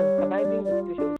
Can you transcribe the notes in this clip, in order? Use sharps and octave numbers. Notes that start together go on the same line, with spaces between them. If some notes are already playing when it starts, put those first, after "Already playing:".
Already playing: G3 C#5
D4
C#5
G3 D5
D5
F4
D4 A4